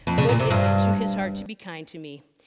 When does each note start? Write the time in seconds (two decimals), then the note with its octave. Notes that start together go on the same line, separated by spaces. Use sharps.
0.07 F2
0.18 C#3
0.29 A#2
0.40 C3
0.51 G2